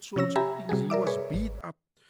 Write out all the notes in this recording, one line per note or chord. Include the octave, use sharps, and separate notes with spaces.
C3 F3 C#4 C#5 E6 A#6
G4 E5 G#5 A#5 B5
C3 G3 F#4 G#4
A#4 D5 E5 D6
G#4 B4 C#5
G#1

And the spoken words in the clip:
sorts of things. He was beat up.